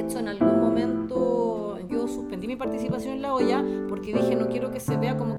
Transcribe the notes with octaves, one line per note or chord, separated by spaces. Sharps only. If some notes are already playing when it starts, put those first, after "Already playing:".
Already playing: E3 A3 C4 G4
A2 F3 B3 E4 G4
F3 A3 C4
B3 D4 G4
A3 E4 A4 D5
G3 B3 D4 A4
B2 A3 C4 G4 D5
D3 A3 C4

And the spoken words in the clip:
hecho, en algún momento yo suspendí mi participación en la olla porque dije no quiero que se vea como